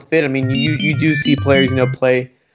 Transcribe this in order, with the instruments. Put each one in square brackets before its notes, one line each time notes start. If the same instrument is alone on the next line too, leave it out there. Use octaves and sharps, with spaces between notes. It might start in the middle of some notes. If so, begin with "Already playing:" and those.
[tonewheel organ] A#2
A#3
B2
G3
A#2
D3
B3
G2
F#3
G2
C3